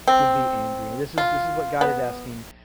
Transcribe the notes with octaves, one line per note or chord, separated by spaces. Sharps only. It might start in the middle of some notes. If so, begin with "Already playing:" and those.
C4
F4
B3